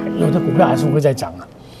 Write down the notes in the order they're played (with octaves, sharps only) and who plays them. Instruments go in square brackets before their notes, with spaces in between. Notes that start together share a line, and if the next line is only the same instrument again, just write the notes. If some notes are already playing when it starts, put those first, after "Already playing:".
Already playing: [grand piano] E3 B3 [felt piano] G#3 E4
[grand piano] E3 [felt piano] G#3
[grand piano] E3 [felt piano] B3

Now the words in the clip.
有的股票还是会再涨啊，